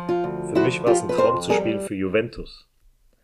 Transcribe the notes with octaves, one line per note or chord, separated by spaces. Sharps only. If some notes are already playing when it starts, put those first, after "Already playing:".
Already playing: F3
F4
D2
F3 E4 F#4
F3 F4 G4
B4
F2 A#4 C5
G3 G#4 A#4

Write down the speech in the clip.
Für mich war es ein Traum zu spielen für Juventus.